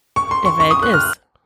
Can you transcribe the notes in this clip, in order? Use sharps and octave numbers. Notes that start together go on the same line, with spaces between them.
C#6
C6
C#6
C#6
D#6
F#6
F6